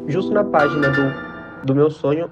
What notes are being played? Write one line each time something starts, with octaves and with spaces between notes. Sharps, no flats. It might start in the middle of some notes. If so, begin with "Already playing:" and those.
Already playing: B2 B3 E4 G4
B2 B3 E4 G4
F3 B3 E4 D6 F6
F6 A6
F6 A6